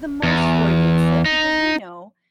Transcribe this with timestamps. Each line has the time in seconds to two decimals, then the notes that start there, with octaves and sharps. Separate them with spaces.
0.23 E2
1.25 D#4